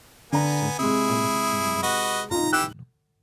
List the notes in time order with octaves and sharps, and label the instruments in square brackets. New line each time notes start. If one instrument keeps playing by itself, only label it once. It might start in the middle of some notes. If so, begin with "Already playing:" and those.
[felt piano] D3 A#5 [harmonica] B3 G#5
[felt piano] C3 G#3 [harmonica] E4 G#4
[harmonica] F#4 B4 D#5
[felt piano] D#4 F4 [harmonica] A#5
[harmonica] E3 G4 E6 [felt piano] F#6